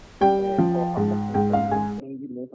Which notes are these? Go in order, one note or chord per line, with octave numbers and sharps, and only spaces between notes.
G3 G5
F3
G#2
G#2 G5
F5
G#3 G#5